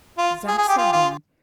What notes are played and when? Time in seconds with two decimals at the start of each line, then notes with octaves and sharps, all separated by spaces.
0.18 F4
0.48 G#4
0.58 G#4
0.68 G4
0.78 F4
0.93 F4